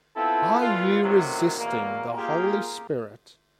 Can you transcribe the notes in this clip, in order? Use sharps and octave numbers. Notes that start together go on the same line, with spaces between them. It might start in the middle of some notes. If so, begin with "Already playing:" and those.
B3 C4 E4 F4 A4
A#2 B3 F4
F#2 A2 C3 D#3 F#3
E2 B2 A#3
A#3 F4 G4 G#4 A#4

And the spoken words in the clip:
Are you resisting the Holy Spirit